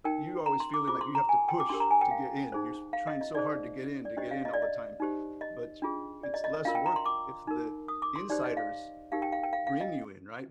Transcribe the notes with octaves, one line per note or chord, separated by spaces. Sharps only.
D#4 A#4 G5
A#5
C6
D6
F4 G#4 C5 D6
C6
A#5
G#5
G5
D6
D4 G4 A#4 C6
A#5
G#5
G5
F5
D#4 G#4 C5
F5
D#5
D#5
D#4 G#4 C5 D5
D5
D4 G4 C5 D#5
F5
D#5
D5
D#5
D#4 G4 C5
D#5
D4 F4 G#4
D5
D#5
D#5
D#5
D4 F4 A#4 F5
G5
A#5
C6
D6
D#4 A#4
D#6
D6
C6
D#4 G4 C5 D5
D#5
F5
D#4 G4 A#4 F5
G5
F5
G5
F5
F5
D#5